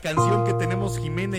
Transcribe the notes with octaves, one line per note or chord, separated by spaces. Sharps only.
A#2 F4 C6 D#6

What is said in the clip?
canción que tenemos Jimena